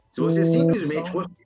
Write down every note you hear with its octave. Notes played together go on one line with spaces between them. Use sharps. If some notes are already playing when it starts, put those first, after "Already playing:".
E3